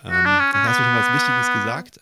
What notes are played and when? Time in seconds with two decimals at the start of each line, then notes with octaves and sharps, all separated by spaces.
0.11 F#4
0.26 D4
0.39 C#4
0.53 C#4
0.67 B3